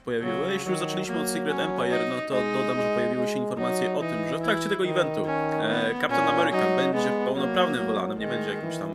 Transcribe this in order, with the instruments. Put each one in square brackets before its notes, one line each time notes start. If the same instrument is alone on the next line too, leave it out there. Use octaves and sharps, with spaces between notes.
[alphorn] C#3 [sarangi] F#3
[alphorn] D#3 [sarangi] F#3
[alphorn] F#3 [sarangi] A#3
[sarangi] C#4
D#4
[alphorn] G#3 [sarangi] D#4
[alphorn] G#3
G#3
[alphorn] F#3 [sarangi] D#4
[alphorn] E3 [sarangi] D#4
[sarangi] E4
[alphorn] D#3 [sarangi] D#4
[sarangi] C#4
B3
[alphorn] A#2 [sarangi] C#4
[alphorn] F#3 [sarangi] D#4
[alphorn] G#3 [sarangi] B3
[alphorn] F#3 [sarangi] A#3
[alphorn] F#3
[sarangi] D#3 [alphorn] G#3
[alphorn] E3